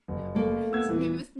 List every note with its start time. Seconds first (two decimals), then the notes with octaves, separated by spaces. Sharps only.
0.08 F#1
0.35 A3 A#3
0.72 B3 E6 G#6
0.85 D#1 E3